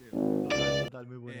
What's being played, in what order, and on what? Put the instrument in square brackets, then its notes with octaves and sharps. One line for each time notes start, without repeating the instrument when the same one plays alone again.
[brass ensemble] G#1
[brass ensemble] C#2 [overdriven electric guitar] D5